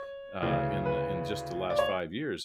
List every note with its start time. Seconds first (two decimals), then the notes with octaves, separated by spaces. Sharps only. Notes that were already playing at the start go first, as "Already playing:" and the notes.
Already playing: C#5
0.42 D2 C#3 E3
0.85 B4
1.70 D5
1.79 C#5